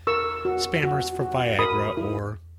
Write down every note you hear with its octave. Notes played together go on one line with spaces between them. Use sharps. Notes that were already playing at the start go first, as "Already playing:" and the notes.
A#4 C#6 E6
F#4
F#4
F#4
A#4 B5 D#6
E4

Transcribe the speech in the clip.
spammers for Viagra or